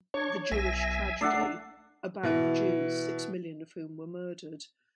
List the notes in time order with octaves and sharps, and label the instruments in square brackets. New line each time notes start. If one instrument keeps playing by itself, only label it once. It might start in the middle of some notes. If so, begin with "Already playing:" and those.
[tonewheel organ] D4 C#6 [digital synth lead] C#5
[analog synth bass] B1 [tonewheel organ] E5 G#5 [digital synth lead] A#6
[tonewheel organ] A3 D4 [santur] D5 E5 F#5 [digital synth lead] C7
[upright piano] B2 E3